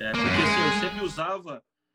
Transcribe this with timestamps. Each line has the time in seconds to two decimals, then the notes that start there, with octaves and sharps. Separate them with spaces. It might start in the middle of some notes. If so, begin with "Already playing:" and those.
0.14 A#3
0.25 F#2
0.35 G#3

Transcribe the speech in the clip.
É, porque assim, eu sempre usava